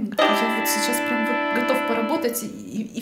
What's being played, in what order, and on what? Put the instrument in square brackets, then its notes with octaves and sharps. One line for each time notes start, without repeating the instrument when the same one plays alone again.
[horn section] D4 E4 [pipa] G4 D#5 [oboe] A5